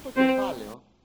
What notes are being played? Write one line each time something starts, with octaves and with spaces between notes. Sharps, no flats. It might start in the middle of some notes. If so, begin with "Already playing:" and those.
C4 C5